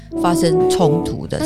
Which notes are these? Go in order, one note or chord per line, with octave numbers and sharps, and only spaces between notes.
B2 F#3 D4 E4
A2 E3 D4 F#4
D3 B3 D4 E4 A4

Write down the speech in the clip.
发生冲突的。